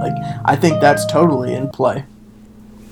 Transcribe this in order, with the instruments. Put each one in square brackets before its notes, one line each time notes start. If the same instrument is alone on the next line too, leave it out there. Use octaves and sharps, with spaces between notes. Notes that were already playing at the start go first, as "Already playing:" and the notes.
Already playing: [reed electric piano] C#2 C3 D#3 G#3 F5
A2
F3 G#3 D#5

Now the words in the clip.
Like I think that's totally in play.